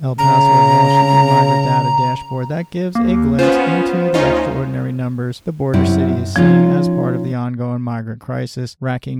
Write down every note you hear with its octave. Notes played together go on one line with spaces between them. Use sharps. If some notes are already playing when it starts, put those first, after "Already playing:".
C#3 A#5
D#2 A#3
B3 C#4 F4 C5
D2 C#4 D#4 F4
F#2 C3 E4
F3 C#4 D#4 F4